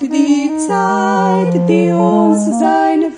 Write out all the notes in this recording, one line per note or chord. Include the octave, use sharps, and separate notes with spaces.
D#4
C#4
D#4
F#3
G#3
F#3
F3
F#3
F3
F#3
G#3
A#3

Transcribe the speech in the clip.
die Zeit, die uns sein